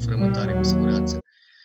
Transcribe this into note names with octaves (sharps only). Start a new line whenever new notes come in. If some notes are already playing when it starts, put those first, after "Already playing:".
Already playing: C2 A#2
G3
D#2 F#3